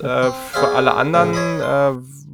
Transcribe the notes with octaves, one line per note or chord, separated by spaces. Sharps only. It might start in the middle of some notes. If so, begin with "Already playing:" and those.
C4
B3 G#4 C5 D5 E5 F5
A2 C#3
C#5 D#5 B5
C6